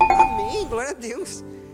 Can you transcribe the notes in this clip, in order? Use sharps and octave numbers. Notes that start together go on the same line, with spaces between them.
A5
G5
A5